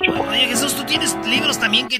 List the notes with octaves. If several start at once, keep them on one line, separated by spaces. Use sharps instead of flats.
F#4
E4
C#2 C#4
B2 A3
C#2 E4
B2 A3